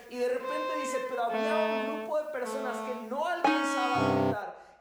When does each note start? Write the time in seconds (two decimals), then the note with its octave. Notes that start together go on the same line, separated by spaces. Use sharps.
0.41 C5
1.31 A3
2.45 A3
3.44 C#4 D#4 G#5
3.96 G2 C3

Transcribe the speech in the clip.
Y de repente dice, pero había un grupo de personas que no alcanzaba a contar,